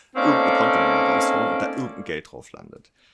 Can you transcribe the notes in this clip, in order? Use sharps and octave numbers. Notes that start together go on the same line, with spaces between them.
A3 A#3 C4 C#4 D#4 D5